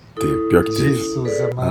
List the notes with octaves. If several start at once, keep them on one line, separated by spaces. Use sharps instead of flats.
E4 A4 D#6
G#4 A4 B4 D5